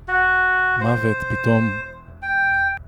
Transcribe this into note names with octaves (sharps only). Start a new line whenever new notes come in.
F#4
C5
G5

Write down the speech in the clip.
המוות, פתאום